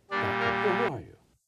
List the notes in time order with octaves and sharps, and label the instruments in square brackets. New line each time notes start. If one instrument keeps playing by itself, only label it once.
[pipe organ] A#2 G3 D4 D5
A#3 A#4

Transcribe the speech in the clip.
that question, Who are you?